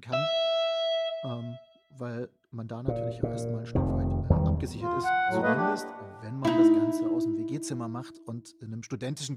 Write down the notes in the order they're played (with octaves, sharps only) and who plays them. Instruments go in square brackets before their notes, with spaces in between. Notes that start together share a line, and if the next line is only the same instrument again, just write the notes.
[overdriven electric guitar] E5
[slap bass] A#2
A#2
F1 F2 C3 D#3
E2 D#3 G3
[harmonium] F4
F#5
A2 F#3
A3 A#3 B4 D#5
D4 G4
[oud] D#4 E4